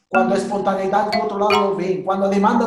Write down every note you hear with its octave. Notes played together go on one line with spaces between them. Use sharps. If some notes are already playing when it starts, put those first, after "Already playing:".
A#3
E5 F5
G4 G#4 F#5 A#5 C6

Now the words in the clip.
quando a espontaneidade do outro lado não vem, quando a demanda